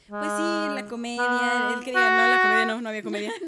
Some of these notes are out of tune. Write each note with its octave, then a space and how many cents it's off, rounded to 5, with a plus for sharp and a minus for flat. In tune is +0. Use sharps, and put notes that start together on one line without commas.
G#3 -10
B3 -5
F#4 +5